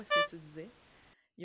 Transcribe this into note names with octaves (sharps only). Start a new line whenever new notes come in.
D5